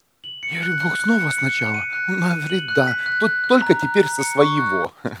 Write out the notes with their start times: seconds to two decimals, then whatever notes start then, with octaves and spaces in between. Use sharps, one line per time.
0.24 F#7
0.43 C#7
0.61 F#6
0.80 F#6
0.99 F#6
1.18 C#7
1.37 C#7
1.55 C#7
1.74 D#7
1.93 F#6
2.12 F#6
2.31 D#7
2.50 F#7
2.68 F#6
2.87 B6
3.06 F#6
3.25 F#6
3.44 F#6
3.62 A#5
3.81 F#6
4.00 A#5
4.19 C#7
4.38 C#6
4.57 F#6